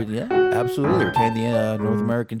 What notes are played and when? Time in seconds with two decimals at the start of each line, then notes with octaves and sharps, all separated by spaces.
0.30 F#4
0.84 A1
1.00 G6
1.16 A5
1.53 D5
1.79 G#2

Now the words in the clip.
Yeah, absolutely. Retained the uh, North American